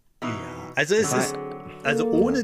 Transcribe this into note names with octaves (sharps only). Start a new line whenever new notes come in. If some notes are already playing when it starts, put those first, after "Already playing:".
B2 E3 D#4
D3 F#3 C4 F#4 G#4
A#3 A4